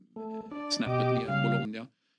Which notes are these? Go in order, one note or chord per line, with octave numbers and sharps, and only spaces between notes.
A3
D4 D5
B2 G4 D#5 D6
C#3 G3 F5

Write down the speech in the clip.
snäppet mer Bologna.